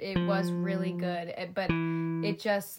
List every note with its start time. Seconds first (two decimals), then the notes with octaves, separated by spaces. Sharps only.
0.16 F3
1.69 E3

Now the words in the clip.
it was really good. It, but it just